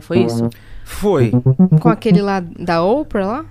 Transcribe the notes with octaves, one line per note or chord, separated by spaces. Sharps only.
A#2
A#2
B2
C3
F#3
D#3
E3
F3